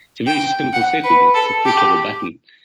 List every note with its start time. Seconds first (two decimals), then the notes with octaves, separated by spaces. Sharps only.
0.27 G5
0.73 F#5
1.04 B4
1.34 A4
1.65 G4